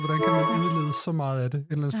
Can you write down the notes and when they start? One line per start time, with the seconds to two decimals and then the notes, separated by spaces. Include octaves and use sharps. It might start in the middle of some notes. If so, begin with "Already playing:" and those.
Already playing: C#6
0.16 E4 A4 C#5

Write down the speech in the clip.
Hvordan kan man Ja. udlede så meget af det et eller andet Ja.